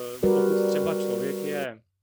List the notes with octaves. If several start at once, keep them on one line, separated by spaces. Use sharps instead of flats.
G3 F#4 A#4 B4 D5